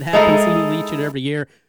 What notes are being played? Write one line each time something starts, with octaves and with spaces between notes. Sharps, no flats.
G#3 D#4 E4 A4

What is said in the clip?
happen seemingly each and every year.